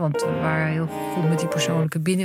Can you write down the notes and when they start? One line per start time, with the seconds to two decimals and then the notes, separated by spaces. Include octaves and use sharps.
0.14 A#4
0.22 F2 C3 F3 A#3 C5
0.86 D3 G#3 D#4 G4
1.24 A#4
1.37 C5
1.50 C3 D#3 G#3 D5